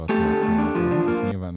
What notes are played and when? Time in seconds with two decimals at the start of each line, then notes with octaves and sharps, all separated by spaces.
0.09 A3 G4 A4
0.25 D3
0.43 A3
0.58 D4
0.75 F3
0.91 D4
1.08 A#3